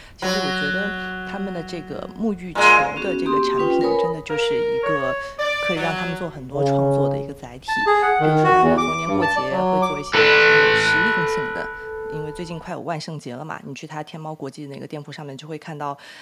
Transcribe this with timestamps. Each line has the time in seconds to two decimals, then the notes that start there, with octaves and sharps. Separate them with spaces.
0.22 F#3
2.55 A#2 G#3
2.96 B3 C#4 F#4 G#4
3.25 A#3 C4 G4 C6 D#6
3.58 C#4 F4 B4 G5
3.81 A#4 B4 C#5 G#5 B5 D#6
4.30 A#4
4.84 C#5
5.39 D5
5.76 F#3
6.53 C#3
7.68 A5
7.87 G#4
8.02 F#5
8.20 D#3
8.44 F#4
8.62 E2
8.77 D6
9.07 G2
9.22 A5
9.36 D5
9.51 F#3
9.82 D6
10.15 A4 B4